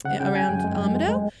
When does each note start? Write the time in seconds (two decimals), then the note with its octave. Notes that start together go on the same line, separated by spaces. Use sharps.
0.05 C#3 F#5
0.20 C#3 G5
0.35 F#2 G#5
0.49 F#2 G5
0.64 G#3
0.80 F#2
0.95 G#3
1.09 G#3